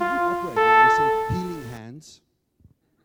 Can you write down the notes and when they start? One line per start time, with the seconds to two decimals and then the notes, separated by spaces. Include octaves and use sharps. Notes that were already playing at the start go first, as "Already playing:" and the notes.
Already playing: F4
0.57 A4